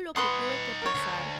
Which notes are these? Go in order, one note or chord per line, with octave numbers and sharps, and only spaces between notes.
D#4 B4 F#5 C6 D#6
A#4 C#5
D2